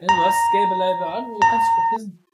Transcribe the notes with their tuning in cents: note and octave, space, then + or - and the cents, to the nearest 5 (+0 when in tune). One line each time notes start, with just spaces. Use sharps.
A#5 -5
A#5 -30